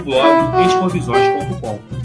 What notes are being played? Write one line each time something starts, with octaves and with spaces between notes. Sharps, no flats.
E4
F#4
G4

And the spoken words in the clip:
blog exporvisões.com.